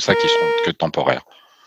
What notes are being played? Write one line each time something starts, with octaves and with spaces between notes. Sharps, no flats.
A#4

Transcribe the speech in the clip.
ça qui seront que temporaires.